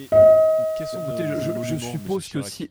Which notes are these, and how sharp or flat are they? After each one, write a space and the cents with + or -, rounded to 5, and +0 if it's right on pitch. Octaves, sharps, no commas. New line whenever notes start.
D#5 +30